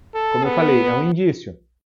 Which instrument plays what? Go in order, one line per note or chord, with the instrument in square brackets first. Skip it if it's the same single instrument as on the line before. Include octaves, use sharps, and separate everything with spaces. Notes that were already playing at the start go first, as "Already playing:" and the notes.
[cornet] A4
B3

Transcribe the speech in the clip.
Como eu falei, é um indício.